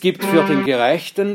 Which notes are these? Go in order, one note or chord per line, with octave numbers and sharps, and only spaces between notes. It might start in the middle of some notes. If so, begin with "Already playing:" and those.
G3